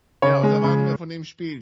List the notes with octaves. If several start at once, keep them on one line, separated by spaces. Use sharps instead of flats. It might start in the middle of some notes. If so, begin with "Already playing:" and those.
C#3 C#5
G#3
C#3